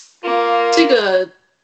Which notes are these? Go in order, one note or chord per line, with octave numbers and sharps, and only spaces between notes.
A#3 F4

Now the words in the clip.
这个。